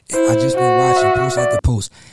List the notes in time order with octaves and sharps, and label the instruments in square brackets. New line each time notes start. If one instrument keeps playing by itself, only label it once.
[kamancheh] E4 [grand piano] C5
[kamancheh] F#4
[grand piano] E5
D5